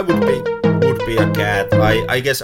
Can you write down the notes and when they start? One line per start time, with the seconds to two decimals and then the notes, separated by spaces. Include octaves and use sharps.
0.09 G#2 E3 C5
0.22 A#4
0.28 B4
0.46 A#4
0.64 G#2 E3 A#4
0.82 A#4
1.00 B4
1.17 G#2 E3 C5
1.36 A#4
1.54 B4
1.72 G#2 E3 C5
1.90 B4